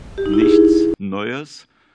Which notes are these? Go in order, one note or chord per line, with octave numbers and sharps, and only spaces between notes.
G4
D#4
E4
G#4